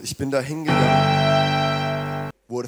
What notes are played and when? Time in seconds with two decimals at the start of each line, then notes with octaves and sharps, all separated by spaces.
0.68 G1 E5 G5